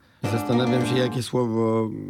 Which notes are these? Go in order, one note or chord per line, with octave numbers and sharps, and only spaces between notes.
G#2 D4
A#3
D4
G#2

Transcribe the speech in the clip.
I zastanawiam się, jakie słowo,